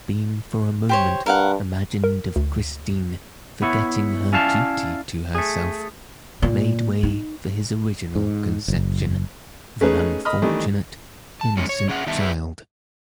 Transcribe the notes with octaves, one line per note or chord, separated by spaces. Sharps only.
G4 C5 C#5
G2 A#4 F5 F#5
A#4
D2
B3 E4 C#5
C#4 E4 D5 F5 A5
A3 G#4
A#2
D#4
G#2
F#1
G#3 A3 C#4 D#4 G#4 B4
D#5 B5 D#6 F6
D#3 E3 G3 A3
A5
F2 G#3 C#4
C#5
C#4 G#4 E5 F#5
D#3 G3 B3 E5 A5
G#4 B4 E5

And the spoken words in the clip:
been for a moment imagined of Christine forgetting her duty to herself, made way for his original conception of an unfortunate, innocent child,